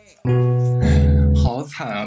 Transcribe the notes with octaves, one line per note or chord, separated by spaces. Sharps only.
B2 B3 F#4
D#2 C#3 G#3 B3